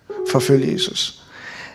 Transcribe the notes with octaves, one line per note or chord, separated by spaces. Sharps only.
G#4
F#4